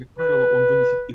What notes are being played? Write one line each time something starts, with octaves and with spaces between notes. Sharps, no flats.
B4